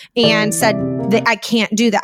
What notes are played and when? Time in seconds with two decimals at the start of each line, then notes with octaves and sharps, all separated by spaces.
0.23 E3 D5
0.43 E3
0.61 C3 E5
0.80 C3
0.99 A#3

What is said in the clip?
and said that I can't do that.